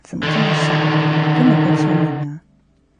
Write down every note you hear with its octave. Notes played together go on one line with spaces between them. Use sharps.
D3 D#3